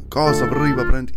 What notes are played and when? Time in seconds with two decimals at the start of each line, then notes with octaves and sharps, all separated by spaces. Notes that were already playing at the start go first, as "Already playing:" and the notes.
0.24 D3 A3 D4 F4 A4
0.50 A4
0.75 F4